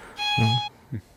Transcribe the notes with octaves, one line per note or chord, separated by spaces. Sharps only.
G#5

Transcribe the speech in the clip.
Mhm.